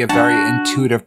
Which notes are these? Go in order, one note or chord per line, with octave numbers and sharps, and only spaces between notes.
D4 F#4 F#5 A5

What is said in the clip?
a very intuitive